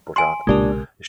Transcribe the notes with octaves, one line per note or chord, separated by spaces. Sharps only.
G#5 C6
B1 A#2 C#3 G#3 D4 G4 A#4